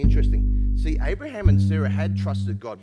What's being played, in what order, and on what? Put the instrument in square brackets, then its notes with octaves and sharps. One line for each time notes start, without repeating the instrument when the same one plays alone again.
[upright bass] G1
G2